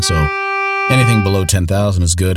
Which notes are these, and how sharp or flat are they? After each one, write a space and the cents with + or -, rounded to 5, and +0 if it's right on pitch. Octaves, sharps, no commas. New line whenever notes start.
G4 +0